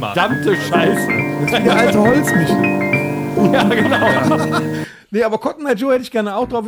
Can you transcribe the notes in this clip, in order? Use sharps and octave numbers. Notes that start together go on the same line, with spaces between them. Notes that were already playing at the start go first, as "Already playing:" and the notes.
G6
D3 G#6
A#6
G3 D4 F4 G#6
A#6
C7
D3 D7
D7
G3 D4 F4
C7
D3 A#6
A#6
G#6
G3 D4 F4
D#7
C7
D3 D7
G3 D4 F4
G#2 A#6
G#6
A#6
D#3 A#3 D#4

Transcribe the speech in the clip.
verdammte Also, Scheiße. Das ist wie der alte Holzmichel. Ja, genau. Nee, aber Cotton Eye Joe hätte ich gerne auch drauf.